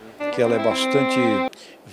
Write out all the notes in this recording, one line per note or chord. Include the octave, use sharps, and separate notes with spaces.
D4
B3
C4
E4
C4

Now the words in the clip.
que ela é bastante